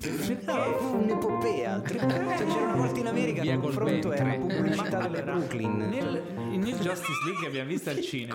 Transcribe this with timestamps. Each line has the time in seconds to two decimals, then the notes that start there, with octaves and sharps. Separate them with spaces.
0.21 G3
0.49 C5
0.57 A#2 D#5
0.66 A#4
0.75 C5
0.93 G3 G4
1.11 F4
1.29 A#2 F4
1.66 G3
2.02 C3 C4
2.26 F4
2.39 D#3 G3
2.50 F4
2.74 C3
3.11 D#3 G3
3.47 C3
3.83 D#3 G3
4.19 C3 G4
4.55 D#3 G3
4.91 A#2
5.28 F3
5.64 A#2 A#4
6.01 F3
6.37 A#2
6.72 F3